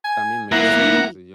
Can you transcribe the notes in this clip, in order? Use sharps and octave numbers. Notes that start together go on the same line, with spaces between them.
G#5
A#3 B3 E4 F#5 A#5